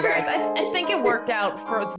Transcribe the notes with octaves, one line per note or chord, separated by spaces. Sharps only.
D3 A4
G#3 C5
D#4 B4 D5
G3 C#4 C5 D6